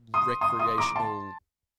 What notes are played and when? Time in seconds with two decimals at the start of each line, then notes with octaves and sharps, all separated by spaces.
0.14 C6 D#6
0.41 C6 D#6
0.59 C6 D#6
0.78 A#5 D6
0.96 A5 C6